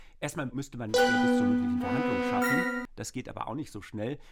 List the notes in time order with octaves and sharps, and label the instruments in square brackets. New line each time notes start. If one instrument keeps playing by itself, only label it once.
[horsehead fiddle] B3 [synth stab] B4 G5 F#6
[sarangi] B3 [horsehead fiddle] C4
[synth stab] F6 A#6 B6